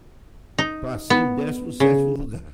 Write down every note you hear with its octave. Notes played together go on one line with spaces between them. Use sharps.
D#4
B3
C#3